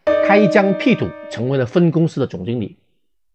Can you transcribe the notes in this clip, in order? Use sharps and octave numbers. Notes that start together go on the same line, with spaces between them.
D#4 D5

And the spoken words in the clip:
开疆辟土，成为了分公司的总经理。